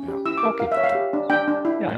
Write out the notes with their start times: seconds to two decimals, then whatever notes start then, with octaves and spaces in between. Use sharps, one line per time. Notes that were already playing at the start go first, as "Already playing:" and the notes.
Already playing: C#4
0.08 G4
0.26 E4 E6
0.37 D6
0.43 A#4
0.60 A#4 F5
0.72 E5
0.77 C#5
0.84 F5
0.95 G4
1.13 D4
1.30 D4 G5
1.48 D4
1.65 E4